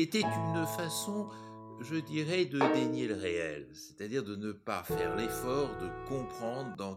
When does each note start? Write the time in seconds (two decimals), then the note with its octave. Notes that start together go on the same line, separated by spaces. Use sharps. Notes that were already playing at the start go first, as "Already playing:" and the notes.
0.21 A2 E5 G#5
2.61 D#4 A4 A#4
4.89 D1 E3 F#4 A4